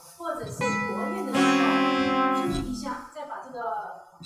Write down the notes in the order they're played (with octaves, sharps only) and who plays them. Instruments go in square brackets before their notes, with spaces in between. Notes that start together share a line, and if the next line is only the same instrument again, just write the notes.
[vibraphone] G#3 E6 [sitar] B4
[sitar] E3 F#4 [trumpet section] C4 [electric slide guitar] C#4